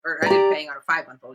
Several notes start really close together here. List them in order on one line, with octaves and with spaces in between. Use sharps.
D5 A#5 G4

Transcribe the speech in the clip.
Or I didn't bang out a five month old.